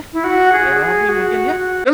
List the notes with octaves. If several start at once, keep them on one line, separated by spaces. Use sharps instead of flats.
E4
F#4
G#4
G#4
F#4
F#4